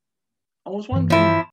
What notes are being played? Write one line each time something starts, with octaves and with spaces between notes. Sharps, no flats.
G2 E3
F3 E4